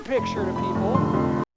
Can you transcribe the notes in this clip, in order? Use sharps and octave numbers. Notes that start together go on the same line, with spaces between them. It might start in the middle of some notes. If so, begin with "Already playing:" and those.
F1 B5
F2
F1 B5
F1
D3 C6
F2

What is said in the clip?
picture to people